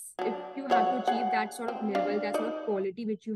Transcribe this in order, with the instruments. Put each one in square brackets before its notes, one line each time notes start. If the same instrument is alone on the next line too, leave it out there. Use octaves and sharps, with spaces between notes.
[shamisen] F#3 D4
F#3 C#5 F#5
G#4 F#5
C4
D4 F5
D#4 D5